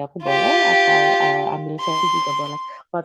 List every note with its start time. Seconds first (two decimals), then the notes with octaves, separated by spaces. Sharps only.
0.24 F4 G4
1.80 C6